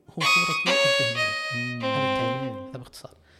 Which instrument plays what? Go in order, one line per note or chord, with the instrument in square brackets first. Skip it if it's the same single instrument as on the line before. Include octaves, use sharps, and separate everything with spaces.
[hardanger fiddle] C#6 D#6
C#5
D#5
C4